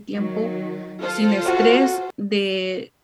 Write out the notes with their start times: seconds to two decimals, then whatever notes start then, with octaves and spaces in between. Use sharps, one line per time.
0.14 D#3 F#3
1.02 F4 A4 C5
1.45 F#4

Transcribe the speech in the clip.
tiempo sin estrés de